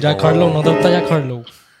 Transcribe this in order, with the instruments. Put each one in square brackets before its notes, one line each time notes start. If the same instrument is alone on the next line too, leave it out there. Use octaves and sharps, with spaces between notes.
[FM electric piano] C3 G#4 C5 [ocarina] D#4 [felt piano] E5 F#5
[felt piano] G#3 D4 G4 [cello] D#4 E5 [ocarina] C#5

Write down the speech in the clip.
Jack Harlow. ¿no te gusta Jack Harlow?